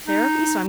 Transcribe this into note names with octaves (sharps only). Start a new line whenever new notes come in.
D#4